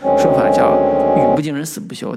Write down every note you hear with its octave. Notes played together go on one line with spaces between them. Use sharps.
D2 D#3 F#3 G#3 C4 C#4